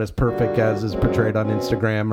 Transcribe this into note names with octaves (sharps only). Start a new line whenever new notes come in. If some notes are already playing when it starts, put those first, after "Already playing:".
A#2 D3 G3 A#3 F#4
F#2 A#2 F#3 G#3 A#3 C4
B2 C4 C#4